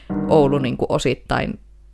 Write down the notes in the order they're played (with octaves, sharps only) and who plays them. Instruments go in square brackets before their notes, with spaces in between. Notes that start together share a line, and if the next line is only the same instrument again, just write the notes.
[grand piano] G1 G2 D#3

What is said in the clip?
Oulu niinku osittain